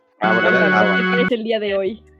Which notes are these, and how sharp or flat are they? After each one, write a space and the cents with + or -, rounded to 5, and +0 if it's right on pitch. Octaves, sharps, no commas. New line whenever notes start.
F#3 +0 F#4 +0